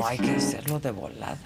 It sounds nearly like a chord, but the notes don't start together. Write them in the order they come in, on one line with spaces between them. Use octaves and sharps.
G2 A#2 C#3